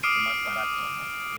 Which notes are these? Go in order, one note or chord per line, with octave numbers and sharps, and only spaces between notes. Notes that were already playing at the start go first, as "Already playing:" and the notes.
D6 D#6 F6 C7 D7 D#7